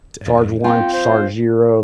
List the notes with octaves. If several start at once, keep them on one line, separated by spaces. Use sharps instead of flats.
C4 F4 G5
C5